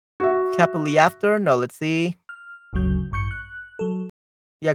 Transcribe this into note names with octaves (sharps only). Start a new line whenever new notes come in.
F#4 E5
F6
G1 D2 C#3 F#3 G6
A1 G2 C#6 G6 C#7
F#6
F#3 A4